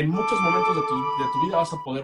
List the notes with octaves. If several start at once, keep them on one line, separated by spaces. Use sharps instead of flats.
A4 D6
B5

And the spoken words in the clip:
en muchos momentos de tu, de tu vida vas a poder